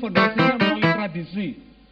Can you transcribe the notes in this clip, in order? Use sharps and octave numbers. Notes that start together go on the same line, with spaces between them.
G3 A3
E3 C4
G3 D#4
E3 E4